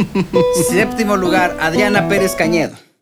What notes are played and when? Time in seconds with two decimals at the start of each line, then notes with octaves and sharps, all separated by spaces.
0.35 B4
0.68 B3
1.25 D#4
1.37 D4
1.75 B3
1.96 E3
2.18 C#5
2.44 A3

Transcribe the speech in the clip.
Séptimo lugar, Adriana Pérez Cañedo.